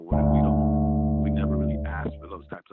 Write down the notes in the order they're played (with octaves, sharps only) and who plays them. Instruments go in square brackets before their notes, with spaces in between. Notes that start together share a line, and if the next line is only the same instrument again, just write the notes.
[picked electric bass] D2 G#2